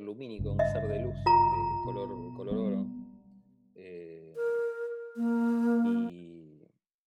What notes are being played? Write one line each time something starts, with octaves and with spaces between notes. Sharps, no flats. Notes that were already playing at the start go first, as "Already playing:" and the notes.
G#1 G2 C#3
D#5 E5
F4 A#5
B2
G3 B3
A#4
A#3